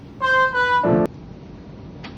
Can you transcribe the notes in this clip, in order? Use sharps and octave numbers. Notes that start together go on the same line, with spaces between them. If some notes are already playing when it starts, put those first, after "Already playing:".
C5
B4
F3 A3 D4